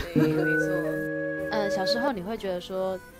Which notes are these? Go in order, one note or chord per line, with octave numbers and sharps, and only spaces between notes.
D#3 A#4
A#4
C#5
B4
C#5
D#5
C#5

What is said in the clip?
对，没错。呃，小时候你会觉得说，